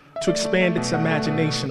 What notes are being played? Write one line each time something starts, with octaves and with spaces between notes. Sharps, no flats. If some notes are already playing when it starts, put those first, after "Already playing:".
E5
A3 D5
A3
A3
B2
A3 F#5
A3
B2
A3